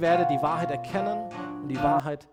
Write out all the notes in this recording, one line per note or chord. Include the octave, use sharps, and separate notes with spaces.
B2 G#3 B3 F4
B2 A#3 F4
A#2 F3 A#3
A#2 F#3 D4 F#4
D3 F3 A#3 F4